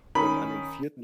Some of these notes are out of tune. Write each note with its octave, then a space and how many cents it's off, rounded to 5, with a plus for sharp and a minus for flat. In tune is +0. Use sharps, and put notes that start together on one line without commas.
D#3 +0 C#4 +0 B5 +5